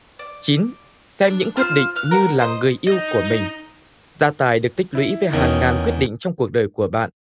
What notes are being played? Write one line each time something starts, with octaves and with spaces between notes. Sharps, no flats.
D5
D4
F4 C5 F6
F5 F#6
A#4 F#5
C5 D#5
D#4 D#5
E4
E2 D#3 C#4 D#4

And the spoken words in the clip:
9. Xem những quyết định như là người yêu của mình. Gia tài được tích lũy về hàng ngàn quyết định trong cuộc đời của bạn.